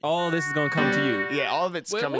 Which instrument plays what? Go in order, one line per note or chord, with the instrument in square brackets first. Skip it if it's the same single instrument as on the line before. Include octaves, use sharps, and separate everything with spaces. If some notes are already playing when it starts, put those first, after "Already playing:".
[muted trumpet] F#4
[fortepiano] G3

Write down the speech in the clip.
All of this is gonna come to you. Yeah, all of it's Wait, coming.